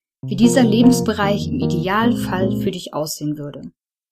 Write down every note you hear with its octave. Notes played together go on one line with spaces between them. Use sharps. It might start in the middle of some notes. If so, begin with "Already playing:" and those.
C3
F3 A#3 F4 A#4
C3
F3 A#3 F4 A#4
F2
D#3 A#3
F2
D#3 A#3
C2
A#2 G#3 C4
C2
A#2 G#3 C4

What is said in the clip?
wie dieser Lebensbereich im Idealfall für dich aussehen würde.